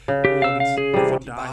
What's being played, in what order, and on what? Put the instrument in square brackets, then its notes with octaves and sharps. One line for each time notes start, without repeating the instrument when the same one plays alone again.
[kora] C#3
[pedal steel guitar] G4
F5 E6
F5
G#4
[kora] C3 E3 G3